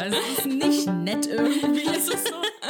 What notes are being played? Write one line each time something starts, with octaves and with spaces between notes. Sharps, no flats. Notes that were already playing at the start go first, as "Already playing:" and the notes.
Already playing: G3
A#4
G4
D4
G3
D4
D4
D4
G3
G4